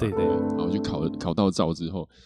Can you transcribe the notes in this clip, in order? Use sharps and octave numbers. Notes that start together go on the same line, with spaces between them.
A4
G2 D3 A3 C4 B4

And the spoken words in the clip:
对对。然后去考考到照之后，